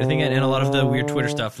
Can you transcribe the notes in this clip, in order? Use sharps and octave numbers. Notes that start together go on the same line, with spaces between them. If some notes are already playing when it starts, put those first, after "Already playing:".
Already playing: C3
C#3
D3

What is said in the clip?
I think, and a lot of the weird Twitter stuff,